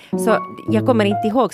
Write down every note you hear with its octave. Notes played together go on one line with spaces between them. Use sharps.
F#3
C#6
A2
F5